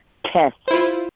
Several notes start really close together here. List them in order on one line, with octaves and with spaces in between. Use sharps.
C5 E4 F4